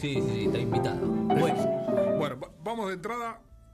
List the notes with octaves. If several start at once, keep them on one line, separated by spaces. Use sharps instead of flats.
C3 E3 G3
C#3 E3 G3
C3 F3 G5
A2 E3 G3
C3 E3 G3 F#5
G5
F#5
C#3 F#3 E5
A#2 G3 D#5
D5
D#5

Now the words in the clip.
Sí, sí, sí, está invitado. bueno. Bueno, vamos de entrada